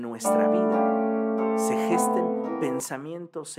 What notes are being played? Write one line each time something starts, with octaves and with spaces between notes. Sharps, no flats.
G3 A3 D4 F#5
C#4 F4 G4
G4 A4 C5
C3 B3
E3 A#4 E5